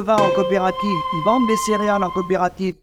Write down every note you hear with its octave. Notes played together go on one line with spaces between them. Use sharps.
C5 C6